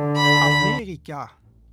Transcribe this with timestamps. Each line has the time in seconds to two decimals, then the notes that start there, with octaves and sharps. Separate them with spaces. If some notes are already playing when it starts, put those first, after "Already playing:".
Already playing: D3
0.17 B5